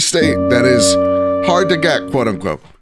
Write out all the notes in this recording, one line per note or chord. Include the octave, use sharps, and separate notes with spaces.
F#2 D5